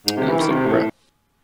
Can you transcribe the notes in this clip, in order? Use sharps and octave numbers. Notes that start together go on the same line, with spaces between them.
G#2
C3
E3
D#3
C3
A2